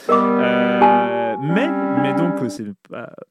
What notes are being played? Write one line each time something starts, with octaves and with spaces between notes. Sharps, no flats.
G3 B3 A#4 D#5 D6
G4 G#5 A5
G3 C4 C#4
D4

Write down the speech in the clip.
Euh, mais, mais donc c'est pas